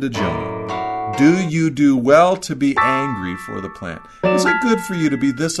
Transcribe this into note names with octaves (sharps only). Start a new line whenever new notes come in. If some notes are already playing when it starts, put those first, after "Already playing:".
F#2 A2 A#3 D5 D#5
A2 F#4 F5
A#4 C5
A5 C#6 D6 E6 A6 B6
F#3 D5 E7
A5 F6 G#6 B6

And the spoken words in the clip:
to Jonah, Do you do well to be angry for the plant? Is it good for you to be this